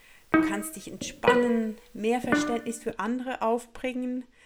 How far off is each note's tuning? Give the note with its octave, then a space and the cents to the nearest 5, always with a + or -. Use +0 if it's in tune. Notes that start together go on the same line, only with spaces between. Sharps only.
D#4 +30
B4 -25
D4 +15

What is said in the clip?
Du kannst dich entspannen, mehr Verständnis für andere aufbringen,